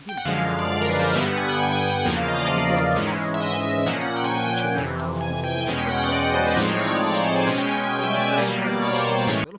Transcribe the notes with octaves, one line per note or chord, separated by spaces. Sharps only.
G5
F#5
F#2 D3 F3 G#3 F5
F5
F5
D5
A#4
B4
A#4
C5
B4
G2 D3 G3 B3 E5
F#5
G#5
G5
G5
F#5
F#5
G#5
G5
E2 C#3 F3 A#3 F#5
F5
D#5
D5
G#2 E3 G#3 C#4
E5
D#5
E5
E5
A#2 F3 A#3 C#4 F#5
F#5
G5
G#5
G5
F2 C3 E3
G#5
G#5
G5
E2 B2 G#3 C#4 G#5
G5
F#5
D5
D#5
C5
B4
A2 F3 G#3 C4 D#4 C5
C#5
D5
D5
C#5
C5
D5
G#5
B2 G#3 C#4 G#5
G5
G#5
G5
G#5
E5
D5
D5
B2 G3 A#3 D5
D5
C#5
C5
D5
C#5
A2 E3 G#3 C#4